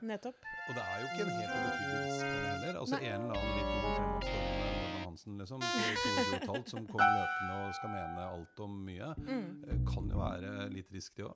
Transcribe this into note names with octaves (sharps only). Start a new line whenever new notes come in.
F5 A5
F3
D#2 B3 C4 G5
C#3
D#4
D4 F4
A#1 G3 C#5
F#1 G#3
A#2 C4 D#4 F5
F4
B4
F#5 G5 E6 F#6
D3 D4
B1
G1 D#4
F2 A#2
C4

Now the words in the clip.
Nettopp. Og det er jo ikke en helt ubetydelig risk med det heller. Altså Nei. En eller annen litt ung fremadstormende nordmann Hansen liksom, på 22 og et halvt som kommer løpende og skal mene alt om mye, mm. kan jo være litt risk, det òg.